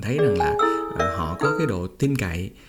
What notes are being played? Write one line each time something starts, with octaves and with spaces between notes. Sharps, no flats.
G#4 D5
G#5
E4 A4 E6
A#4 D5 E5
D#4 A4 B4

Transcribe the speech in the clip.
thấy rằng là uh, họ có cái độ tin cậy